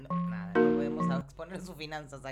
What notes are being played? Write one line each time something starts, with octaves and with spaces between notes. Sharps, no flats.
F3
A#3 D#4 F#4 A#4
F3